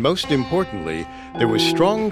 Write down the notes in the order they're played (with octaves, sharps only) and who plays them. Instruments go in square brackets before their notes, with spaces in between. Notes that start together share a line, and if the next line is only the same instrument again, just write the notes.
[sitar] C4
[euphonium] E3 [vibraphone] F#4 [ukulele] B4 G#5